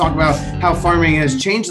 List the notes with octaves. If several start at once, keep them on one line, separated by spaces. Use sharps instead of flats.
F#1 C#4
F#1
D3
F#2
F#1
F#1
D3
C4